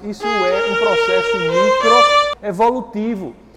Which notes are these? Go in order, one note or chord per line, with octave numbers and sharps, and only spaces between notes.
G#4
A#4
C5
D5